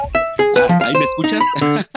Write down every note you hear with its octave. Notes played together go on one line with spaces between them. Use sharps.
E5
G#4
B4
F3
F5
C5
D#4
B5
D3